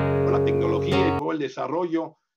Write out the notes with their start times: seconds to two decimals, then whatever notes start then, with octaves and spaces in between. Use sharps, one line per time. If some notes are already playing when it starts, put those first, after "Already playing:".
Already playing: F#2 C#3 G#3
0.91 F#2 F#3 C#4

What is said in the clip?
por la tecnología y por el desarrollo